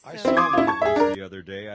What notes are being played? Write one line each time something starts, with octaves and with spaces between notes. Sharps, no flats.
C4 E4
C6 D6 D#6 G#6
E4 F4
A5 C#6 G#6
G#4 E5
D4 A#4